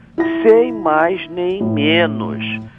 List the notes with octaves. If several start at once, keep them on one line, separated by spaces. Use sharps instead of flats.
E4 A#6
A2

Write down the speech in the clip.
sem mais nem menos.